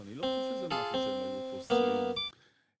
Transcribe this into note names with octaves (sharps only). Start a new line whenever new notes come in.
C4
F4 G#4 A4
C4
A#3 B3
D6